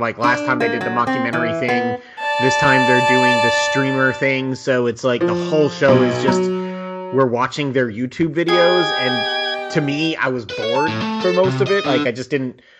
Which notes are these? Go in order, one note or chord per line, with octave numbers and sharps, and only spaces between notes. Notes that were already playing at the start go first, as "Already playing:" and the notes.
D4
A#3
F#3
C4
E3
B3
D5 A5
F3
B1
F#3
B3 G4 G#4 D#5 G5 G#6
B4
C#5
A5
A2
A3
A4
C3
D#5
D3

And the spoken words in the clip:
like last time they did the mockumentary thing, this time they're doing the streamer thing. So it's like the whole show is just we're watching their YouTube videos and to me I was bored for most of it. Like I just didn't